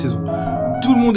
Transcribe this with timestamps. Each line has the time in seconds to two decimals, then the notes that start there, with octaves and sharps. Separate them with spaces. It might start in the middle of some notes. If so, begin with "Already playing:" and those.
Already playing: F#2 E3
0.10 G#2
0.28 E3 E5
0.37 F#5
0.46 C4 F5
0.56 D#5
0.65 B2 F5
0.74 F#5
0.83 B3 G5
0.92 F#5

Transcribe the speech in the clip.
saison. Tout le monde